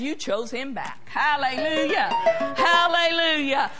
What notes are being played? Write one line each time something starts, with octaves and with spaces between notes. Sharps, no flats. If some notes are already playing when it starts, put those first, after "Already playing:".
D#5
C#5
D5
A#5
E5
C#4
C5
B5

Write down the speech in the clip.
you chose Him back. Hallelujah. Hallelujah.